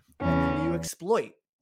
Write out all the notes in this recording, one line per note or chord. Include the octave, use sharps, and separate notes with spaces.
E2 C#4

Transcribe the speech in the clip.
and then you exploit,